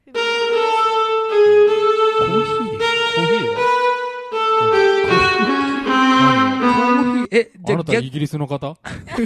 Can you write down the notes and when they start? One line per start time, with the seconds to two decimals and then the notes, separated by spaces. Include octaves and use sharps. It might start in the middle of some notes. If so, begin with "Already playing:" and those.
0.15 A#4
0.53 A4
1.29 G#4
1.68 A4
2.80 A#4
3.57 B4
4.33 A4
4.72 G4
5.09 F#4
5.47 C#4
5.85 C4
6.61 B3